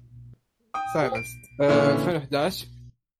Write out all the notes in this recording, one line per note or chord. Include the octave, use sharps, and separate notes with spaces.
G5 D#6
D7
A#2 D3 E3 C#4 E4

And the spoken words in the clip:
Silenced آه 2011